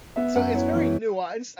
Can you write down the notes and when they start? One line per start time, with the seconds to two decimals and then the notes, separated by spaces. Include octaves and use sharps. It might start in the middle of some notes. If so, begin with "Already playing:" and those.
0.16 B3 E5
0.35 F#2 F#5
0.54 E4 C#5
0.74 E3